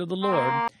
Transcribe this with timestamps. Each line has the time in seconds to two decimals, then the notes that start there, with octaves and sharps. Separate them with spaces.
0.23 C4
0.32 A#3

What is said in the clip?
of the Lord,